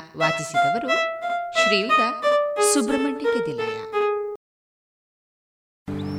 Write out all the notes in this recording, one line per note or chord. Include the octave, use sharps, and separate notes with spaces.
E5
F5
E5
F5
E5
D#5
D5
G#4
A4
A#4
A4
G#4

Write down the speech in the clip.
ವಾಚಿಸಿದವರು ಶ್ರೀಯುತ ಸುಬ್ರಹ್ಮಣ್ಯ ಕೆದಿಲಾಯ